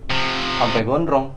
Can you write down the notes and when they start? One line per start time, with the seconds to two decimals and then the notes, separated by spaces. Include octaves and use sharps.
0.10 C3 F3